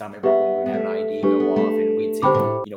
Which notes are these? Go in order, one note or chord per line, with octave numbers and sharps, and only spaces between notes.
B3 G4 B4 E5
B3
A3
A3 D4 G4 B4
B3
A3
D3 G4 C5 G5 B5 D6
B2
A2